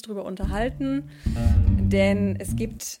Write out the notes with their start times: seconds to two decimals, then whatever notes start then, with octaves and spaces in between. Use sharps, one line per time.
0.43 D3
1.26 B2
1.36 A#2
1.45 F#2
1.56 F#2
1.67 G2
2.48 A#2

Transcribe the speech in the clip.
drüber unterhalten. Denn es gibt,